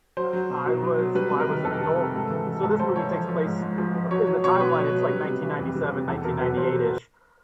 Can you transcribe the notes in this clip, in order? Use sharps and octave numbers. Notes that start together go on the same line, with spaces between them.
F#3 C5
F#3
B2
B2
F#3
F#3
G3 B4
C3
A#4
D#3
F2 A4
G3
C3
G#2
E3
G3
G#2 A4
G#2 C5
E3 C#5
F3
F3
G#2
G#2
F3
F3
F#3 C#5
F#3 C#5
B2 C#5
B2 B4
F#3
F#3
G3
C3
E3
F2
G3
C3
E2 A4
B2 A#4
F#3 B4
E2 C5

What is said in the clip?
I was. Well, I was an adult. So this movie takes place in the timeline. It's like 1997, 1998 ish.